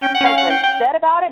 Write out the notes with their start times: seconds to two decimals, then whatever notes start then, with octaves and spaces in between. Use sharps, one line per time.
0.01 C#4 G5
0.15 F#5
0.21 C#4 F5
0.38 F#5
0.50 G5
0.63 G5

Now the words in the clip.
has been said about it.